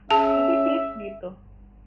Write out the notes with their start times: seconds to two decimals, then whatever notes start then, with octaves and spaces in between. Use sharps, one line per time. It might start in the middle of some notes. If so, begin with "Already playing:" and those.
0.11 C#4 G#4 E5 A5